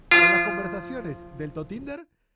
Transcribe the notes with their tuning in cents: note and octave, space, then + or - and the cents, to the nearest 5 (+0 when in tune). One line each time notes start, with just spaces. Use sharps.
F3 +0 F4 -30